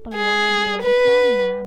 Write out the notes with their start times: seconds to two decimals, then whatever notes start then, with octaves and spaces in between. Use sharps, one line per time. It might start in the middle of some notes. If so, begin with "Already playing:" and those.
0.15 G#4
0.82 B4